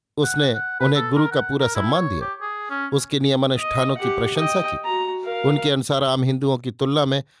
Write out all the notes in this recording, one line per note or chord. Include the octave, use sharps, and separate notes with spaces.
F#5
F#5
B4
A4
A#4
F#5
A#4
E4
C#5
G4
G#4
C#4
D#5
G4 F#5
D#5 G5
F#4 A#5
A#4 F5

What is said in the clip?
उसने उन्हें गुरु का पूरा सम्मान दिया। उसके नियमानुष्ठानों की प्रशंसा की। उनके अनुसार आम हिंदुओं की तुलना में